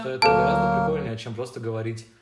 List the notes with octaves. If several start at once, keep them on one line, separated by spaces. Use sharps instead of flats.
D2 F#3 A#3 A4 A#4 A5